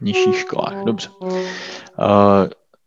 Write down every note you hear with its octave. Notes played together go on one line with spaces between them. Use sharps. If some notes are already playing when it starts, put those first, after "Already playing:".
F#4
G3
F#3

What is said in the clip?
nižších školách. Dobře. Uh,